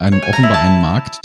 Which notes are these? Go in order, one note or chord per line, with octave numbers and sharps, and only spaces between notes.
C#5
G#5
A#5
E4
A5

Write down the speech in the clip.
einen, offenbar einen Markt